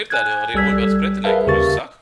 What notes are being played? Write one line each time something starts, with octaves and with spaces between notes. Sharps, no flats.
G#5 F#6 G#6
B1 G3 A4 E6 G#6 B6
G3
G#4 A#4 B4 E5 F5 A5
D#2 C#3 G4 A#4 C#6 A6